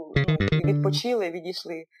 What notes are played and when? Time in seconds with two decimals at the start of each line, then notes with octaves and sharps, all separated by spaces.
0.16 C#3
0.28 D#3
0.40 G2
0.52 D#3
0.64 D3